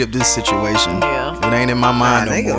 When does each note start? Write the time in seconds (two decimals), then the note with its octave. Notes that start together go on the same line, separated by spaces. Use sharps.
0.20 A#3 D4
0.47 C4 E4
0.75 D4 F4
1.02 D4 F4
1.43 D4 F4
1.83 F4 A4